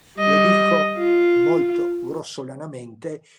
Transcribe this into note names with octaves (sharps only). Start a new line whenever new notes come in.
G3 D#5
F4